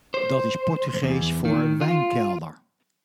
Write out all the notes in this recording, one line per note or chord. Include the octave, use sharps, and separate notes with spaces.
C5
E2
D#3
F4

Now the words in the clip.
Dat is Portugees voor wijnkelder.